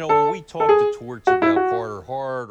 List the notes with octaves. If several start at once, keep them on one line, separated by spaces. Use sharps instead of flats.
A4
A4
G#4
F#4
E4
F#4